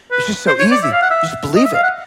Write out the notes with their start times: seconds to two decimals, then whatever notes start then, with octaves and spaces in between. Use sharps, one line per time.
0.11 B4
0.47 C5
0.59 C#5
0.71 D5
0.83 E5
0.92 F5
1.02 F#5
1.11 E5
1.56 D#5
1.65 E5
1.74 F5
1.83 F#5